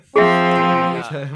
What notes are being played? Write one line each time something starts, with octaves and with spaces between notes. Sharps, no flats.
F3 C4 G#4 E5